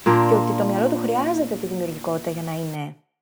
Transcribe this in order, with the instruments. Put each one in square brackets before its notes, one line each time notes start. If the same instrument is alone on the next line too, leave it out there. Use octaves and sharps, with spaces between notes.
[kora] A#2 A#3 D4 F4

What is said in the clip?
και ότι το μυαλό του χρειάζεται τη δημιουργικότητα για να είναι